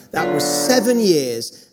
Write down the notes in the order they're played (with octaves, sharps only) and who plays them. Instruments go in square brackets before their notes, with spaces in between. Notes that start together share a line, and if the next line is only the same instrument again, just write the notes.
[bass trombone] D3 [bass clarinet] F#3 [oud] B3 F4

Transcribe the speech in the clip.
That was seven years.